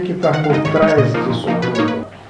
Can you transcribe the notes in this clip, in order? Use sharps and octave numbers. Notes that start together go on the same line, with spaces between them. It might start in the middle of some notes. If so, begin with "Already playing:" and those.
F5
D#3 F#5
F5
G#3 D#4 D#5
D#3 C#5
B4
G#3 D#4
C#5
A#2 D#5
F3 A#3 D#4
A#2
F3 A#3 D#4
B2 B4
A#3 D#4 C#5
B4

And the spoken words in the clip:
que está por trás disso tudo?